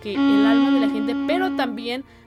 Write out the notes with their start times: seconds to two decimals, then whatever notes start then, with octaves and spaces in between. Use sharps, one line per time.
0.16 C#4
0.92 C#4